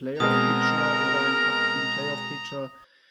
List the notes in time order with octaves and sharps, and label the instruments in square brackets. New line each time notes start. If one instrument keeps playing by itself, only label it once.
[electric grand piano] B2 G#3 C4 [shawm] A#4 [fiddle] A#5 [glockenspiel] D#6